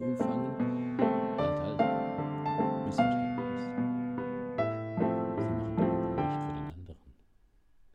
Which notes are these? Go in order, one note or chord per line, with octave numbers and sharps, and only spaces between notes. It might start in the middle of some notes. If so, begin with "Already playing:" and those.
Already playing: B2 C5
A3 C4
B2
A3 C4
D3 D5
A3 C4 F5
D3
A5
A3 C4
B2 F5
B3
B2
B3
A2 E5
F3 A3 C4
A2
F3 A3 C4
D3 G5